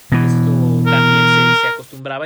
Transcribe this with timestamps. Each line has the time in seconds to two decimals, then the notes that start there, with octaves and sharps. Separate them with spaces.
0.12 B2 E3
0.86 A#4